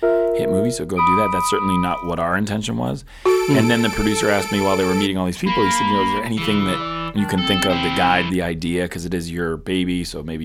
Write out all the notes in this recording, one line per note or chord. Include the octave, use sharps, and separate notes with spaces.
F4 A#4 E5
B5 D#6 D7
F#4 A4 D7
A#3 B5
C#3 E3
D5
D#3 D4
C4 A4
E4 C5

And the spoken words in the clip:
hit movie, so go do that. That's certainly not what our intention was. And then the producer asked me while they were meeting all these people, he said, you know, is there anything that you can think of to guide the idea because it is your baby, so maybe